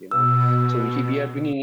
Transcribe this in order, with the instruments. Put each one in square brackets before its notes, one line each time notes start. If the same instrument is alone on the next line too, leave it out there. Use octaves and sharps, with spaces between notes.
[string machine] B2 [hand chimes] E6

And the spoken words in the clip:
you know so we, we are bringing